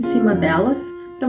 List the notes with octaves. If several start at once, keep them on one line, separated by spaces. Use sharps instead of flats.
C#3 F4
F2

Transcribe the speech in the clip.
cima delas para